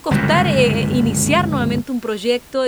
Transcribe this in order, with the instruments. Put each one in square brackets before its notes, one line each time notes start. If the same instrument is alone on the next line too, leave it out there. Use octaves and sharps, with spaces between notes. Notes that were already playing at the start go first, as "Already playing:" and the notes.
[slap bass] G1 C#2 F#2 A#2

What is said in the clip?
costar eh, iniciar nuevamente un proyecto